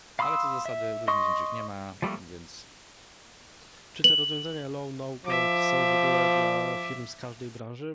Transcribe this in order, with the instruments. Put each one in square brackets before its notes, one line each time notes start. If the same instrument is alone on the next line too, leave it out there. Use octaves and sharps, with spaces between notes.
[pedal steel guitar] F5 B5 C6 D#6 E6
E5
D#5 C6 C#6 D#6
F3 G3 A3 A#3
[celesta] F#7
[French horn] F3 [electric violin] E5 D6